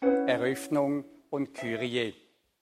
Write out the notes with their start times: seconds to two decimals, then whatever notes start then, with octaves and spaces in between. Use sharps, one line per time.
0.02 C#4 E4 B4 F#5
1.58 E5